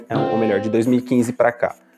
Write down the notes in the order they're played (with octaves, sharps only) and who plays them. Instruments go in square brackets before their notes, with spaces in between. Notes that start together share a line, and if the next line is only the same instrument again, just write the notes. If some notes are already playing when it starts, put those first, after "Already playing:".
[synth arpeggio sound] C#3 F4 [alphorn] C4